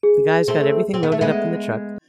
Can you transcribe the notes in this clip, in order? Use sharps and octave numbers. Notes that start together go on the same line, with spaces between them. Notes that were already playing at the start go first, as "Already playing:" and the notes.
G#4
A3 C4
C4
B3
A3
G#3 B3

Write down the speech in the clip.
The guys got everything loaded up in the truck,